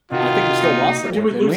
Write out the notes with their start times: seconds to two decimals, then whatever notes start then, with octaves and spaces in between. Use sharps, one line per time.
0.11 C3 D#3 F4 F#4
0.60 A#3 D#4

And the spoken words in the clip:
I think we still lost Or that did one, we lose we?